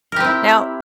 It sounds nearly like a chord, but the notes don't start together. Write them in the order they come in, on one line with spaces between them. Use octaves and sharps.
A#4 G4 C4 E4